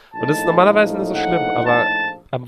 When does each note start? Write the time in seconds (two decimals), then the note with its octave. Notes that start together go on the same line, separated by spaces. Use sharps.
0.13 A#1 A2 F3 A3 D#4 A5
1.15 F#5
1.66 A5